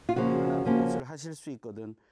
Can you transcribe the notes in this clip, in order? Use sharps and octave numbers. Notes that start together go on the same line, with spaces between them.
F4
C#3 F3 A#3 C#4 F#4
C#3 F3 A#3 C#4